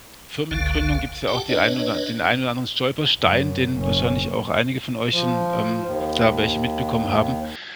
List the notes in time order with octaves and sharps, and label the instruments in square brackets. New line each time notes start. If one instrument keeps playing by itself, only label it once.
[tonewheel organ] G1 C#2 D3 F5
G4 F#5 G5 A5
D4 B4 C#5 D#5
[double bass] F#2 C#3
F#1 C#4
[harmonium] F3
D#2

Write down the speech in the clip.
Firmengründung gibt es ja auch die ein oder, den einen oder anderen Stolperstein, den wahrscheinlich auch einige von euch schon ähm, da welche mitbekommen haben.